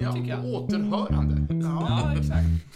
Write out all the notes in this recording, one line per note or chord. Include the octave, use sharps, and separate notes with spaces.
B2
G#3
D2
E3
A#2
D2
E2